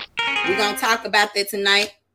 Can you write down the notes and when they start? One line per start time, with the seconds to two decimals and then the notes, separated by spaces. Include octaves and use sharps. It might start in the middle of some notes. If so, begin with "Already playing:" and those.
0.19 A#4
0.27 C#4
0.36 G#4
0.44 C4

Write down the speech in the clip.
We're gonna talk about that tonight.